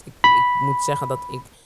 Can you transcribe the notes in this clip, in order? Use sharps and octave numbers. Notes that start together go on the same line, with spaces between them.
B5